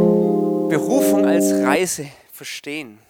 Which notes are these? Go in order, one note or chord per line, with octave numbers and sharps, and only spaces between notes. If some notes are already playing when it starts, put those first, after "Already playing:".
Already playing: F3 G#3
D#4 G4 C5 F5
G3 D4 G4 C5 D#5